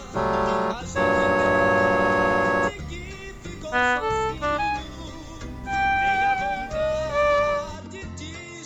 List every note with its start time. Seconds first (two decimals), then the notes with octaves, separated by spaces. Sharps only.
0.14 F#3 G3 A3
0.95 G2 A#2 F#3 C#5
3.73 B3
4.02 A4
4.42 D4
4.59 G#5
5.69 G5
6.71 D#5
7.12 D5